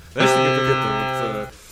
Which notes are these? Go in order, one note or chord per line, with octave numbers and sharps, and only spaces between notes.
C3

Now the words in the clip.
Знаешь, такая, как это, вот, э,